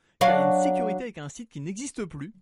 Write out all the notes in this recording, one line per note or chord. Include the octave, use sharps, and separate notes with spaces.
F#3 D4 F5